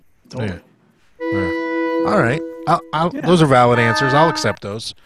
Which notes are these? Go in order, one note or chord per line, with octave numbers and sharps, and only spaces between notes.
E4 B4
D#4 A5